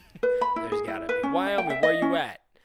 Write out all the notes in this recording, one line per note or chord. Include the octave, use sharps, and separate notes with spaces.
B4
B5
E4
G#4
E4
B4
C#4
E5
G5
E5
D#5
C#4